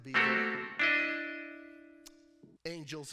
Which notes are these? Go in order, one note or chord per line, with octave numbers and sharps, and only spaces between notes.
A3 A#3 C4 F#4 G4 A4
D4 E4 D#5